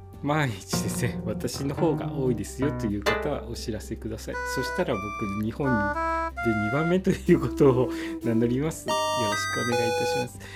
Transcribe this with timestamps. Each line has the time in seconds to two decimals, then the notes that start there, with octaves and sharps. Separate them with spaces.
0.73 D#2 A#2 F3 F#3
1.54 E1
1.77 D3 D#3
2.62 B2
3.06 G#3 A3 G#4 B4 D5 A5
4.33 B4
4.93 D6
5.64 D4
5.94 E4
6.37 F5
7.27 E4
8.22 E4
8.88 D#5 A#5 D6
9.32 D#6 G6 B6
9.72 B4 G#5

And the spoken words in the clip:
万一ですね、私の方が多いですよという方はお知らせください。そしたら僕、日本 で2番目ということを 名乗ります。よろしくお願いいたします。